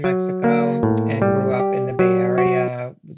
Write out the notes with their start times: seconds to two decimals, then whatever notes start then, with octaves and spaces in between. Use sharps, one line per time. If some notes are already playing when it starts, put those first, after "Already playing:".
0.04 F#3
0.44 A#3
0.83 A2
1.22 G3
1.60 G4
1.99 F#3
2.38 F#4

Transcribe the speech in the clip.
Mexico and grew up in the Bay Area,